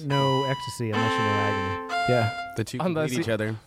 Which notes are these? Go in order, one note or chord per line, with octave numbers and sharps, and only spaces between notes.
B5
C4 A4
F5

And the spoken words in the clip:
can't know ecstasy unless you know agony. Yeah, The two Unless complete each other.